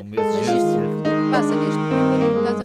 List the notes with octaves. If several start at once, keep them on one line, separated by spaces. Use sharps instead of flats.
G#3 A4
F4
D#3
G#3 D#4
D4
D#3
G2 C4
A#3
G#3